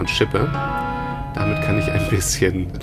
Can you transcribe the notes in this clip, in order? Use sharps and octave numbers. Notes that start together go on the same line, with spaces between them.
F#2 G#5 B5
C#3 F3 E4
C#4
F3 B3
E2 D#3 D#5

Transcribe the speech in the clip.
und Schippe. Damit kann ich ein bisschen